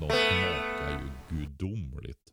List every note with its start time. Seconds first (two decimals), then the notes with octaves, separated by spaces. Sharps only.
0.10 A3 B3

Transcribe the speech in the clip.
de smakar ju gudomligt.